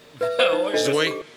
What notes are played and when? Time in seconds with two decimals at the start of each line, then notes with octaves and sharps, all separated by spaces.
0.21 B4 E5
0.39 B4 C5 D5 E5 F#5 D#6
0.53 D#4
0.74 D4 A4 D#5
1.07 G4 D6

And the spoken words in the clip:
Ah ouais, Je dis oui.